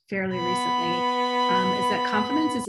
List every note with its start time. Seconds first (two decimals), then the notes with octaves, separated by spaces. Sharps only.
0.34 B3 B5